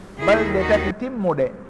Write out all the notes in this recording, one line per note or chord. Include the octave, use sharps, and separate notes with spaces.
D#2 D#3 E4 G#4
D#4 F#4